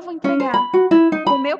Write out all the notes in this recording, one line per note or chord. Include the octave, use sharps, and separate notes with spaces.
C#4
C5
B5
F#4
E4
D#4
B5